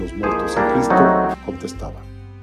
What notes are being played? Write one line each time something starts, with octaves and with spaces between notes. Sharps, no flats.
F3 A#3 D#4 G#4 C5
G3 A#3 D4 G4
F#3 A3 C4 D#4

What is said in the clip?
los muertos y Cristo contestaba,